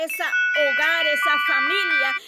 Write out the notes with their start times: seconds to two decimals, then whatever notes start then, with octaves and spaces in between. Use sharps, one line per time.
0.10 C#7 E7
0.32 F#6
0.54 B6 D7 F#7
0.78 F#6
0.99 B6 D7 F#7
1.22 D6
1.45 G6 B6 D7
1.67 D6
1.90 G6 B6 D7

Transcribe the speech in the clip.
esa hogar, esa familia